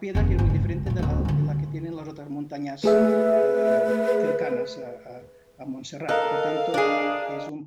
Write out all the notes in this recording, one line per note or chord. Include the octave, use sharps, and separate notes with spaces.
F1 D#2
G1
C#2
A#2 F4
D1 F#3
D3 F4
A3 G#4 B4 E5
A4 A#4 D#5 F5 F#6
D4 G#4